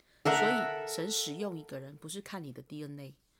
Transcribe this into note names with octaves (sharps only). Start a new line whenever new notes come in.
A4 A#4 E5 F#5